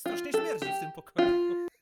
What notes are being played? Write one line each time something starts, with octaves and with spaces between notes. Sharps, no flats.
F4
A4
G4
F4